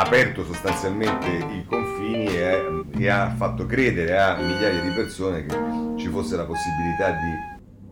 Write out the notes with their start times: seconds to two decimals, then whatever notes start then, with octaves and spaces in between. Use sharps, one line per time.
0.05 D#3 A#3 F5
0.54 D#4
0.67 C#3 F3 A#3 D4 F#5 G#5
1.06 F#3 G3 A3 B3 C4 D#4
1.22 D#3 G4 C5
1.41 D3
1.73 G4
2.14 D5
2.28 G4
2.53 G4
2.94 B1 A3
4.37 F3 D4 F#4 F#6 C#7
5.50 D#2 A#3
6.52 G#5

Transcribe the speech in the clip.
aperto sostanzialmente i confini e, e, ha fatto credere a migliaia di persone che ci fosse la possibilità di